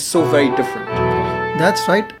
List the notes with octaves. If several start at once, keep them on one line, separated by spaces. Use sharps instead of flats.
B2 A3 E4 F#4
G4
E2 B2 F#3 A3 E4 A4
A4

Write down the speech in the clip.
so very different. That's right,